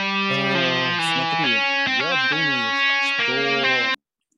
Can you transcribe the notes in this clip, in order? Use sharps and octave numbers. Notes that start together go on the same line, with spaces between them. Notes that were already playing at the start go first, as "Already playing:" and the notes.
Already playing: G3
F3
E3
C#4
C4
C#4
C4
C#4
A#3
C4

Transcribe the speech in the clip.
А, смотри, я думаю, что